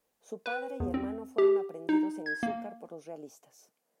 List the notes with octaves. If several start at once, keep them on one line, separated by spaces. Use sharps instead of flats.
B4
E2
C4
G4
D#4
G#6
A#3